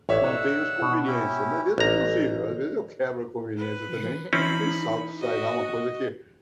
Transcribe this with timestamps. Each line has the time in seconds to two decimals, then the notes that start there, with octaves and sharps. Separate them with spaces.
0.09 A1 C#5 D5 E5
0.24 D#5 F#5 A#5 E6
0.82 B2
1.07 C#4 E4 G4
1.78 A1 A#5
3.57 B4
4.33 E3 C4 C#4 D#4 B5
5.20 F#4 D#5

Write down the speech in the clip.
mantenha as conveniências, mas dentro do possível. Às vezes eu quebro a conveniência também e salto, sai lá uma coisa que